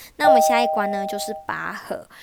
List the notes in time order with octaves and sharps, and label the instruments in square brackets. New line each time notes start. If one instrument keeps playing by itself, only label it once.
[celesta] D#5 G5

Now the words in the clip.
那我们下一关呢，就是拔河。